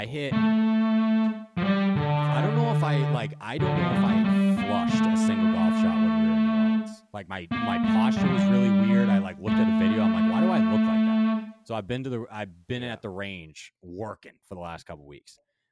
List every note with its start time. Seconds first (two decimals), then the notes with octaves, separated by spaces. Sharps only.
0.32 A3
1.58 F3
1.63 G3
1.96 D3
3.59 D3
3.76 F3
3.92 G3
4.08 A3
4.24 G3
4.57 A#3
4.90 A3
7.52 A#3
7.84 A3
8.17 G3
8.24 F3
8.32 G3
9.48 A3